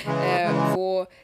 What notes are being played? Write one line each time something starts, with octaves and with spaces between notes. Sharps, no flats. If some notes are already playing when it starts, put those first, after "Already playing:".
C#3 E3 G#3
C#3 E3 G#3